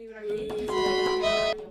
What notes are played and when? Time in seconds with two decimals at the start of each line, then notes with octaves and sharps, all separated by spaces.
0.70 F#4 B5 C6
1.21 D#5 E5